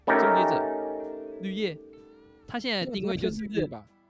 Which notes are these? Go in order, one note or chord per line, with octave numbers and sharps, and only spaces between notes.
A3 C#4 D#4 G4 A#4